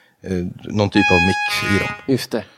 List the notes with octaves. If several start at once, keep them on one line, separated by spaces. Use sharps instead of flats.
G#5
G#3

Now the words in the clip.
eh, någon typ av mick i dem. Just det.